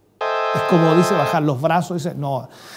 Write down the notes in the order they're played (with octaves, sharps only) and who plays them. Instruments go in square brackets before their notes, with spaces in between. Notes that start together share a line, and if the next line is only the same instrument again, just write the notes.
[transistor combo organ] A4 C5 D#5 E5 G5 G#5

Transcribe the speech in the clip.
Es como dice bajar los brazos dice, no,